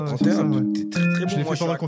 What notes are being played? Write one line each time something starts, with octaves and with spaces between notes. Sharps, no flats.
G#3 D4 D#4
F3 C5 F6 A6 D#7
F5